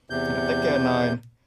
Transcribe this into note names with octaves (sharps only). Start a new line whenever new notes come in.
E2 C3 G6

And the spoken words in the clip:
ja ne tekee näin,